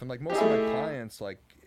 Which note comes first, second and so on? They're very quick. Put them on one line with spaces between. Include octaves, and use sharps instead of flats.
G4 D#4 G#4 E4 A3